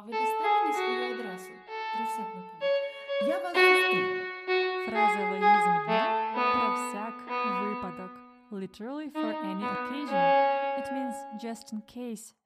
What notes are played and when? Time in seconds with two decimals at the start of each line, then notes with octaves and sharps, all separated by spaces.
0.12 A4
0.44 G#4
0.75 F#4
1.68 A4
2.61 C#5
3.08 C#5
3.54 F#4
4.48 F#4
4.95 G#4
5.41 G#4
5.88 A3
6.35 B3
7.28 B3
9.15 D#4
9.62 B3
10.08 C#4